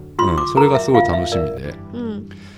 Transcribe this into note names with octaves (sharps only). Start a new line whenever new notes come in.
F4 C6
D6
A#4 A#5
E5
F4 F5
E5
A#4 D5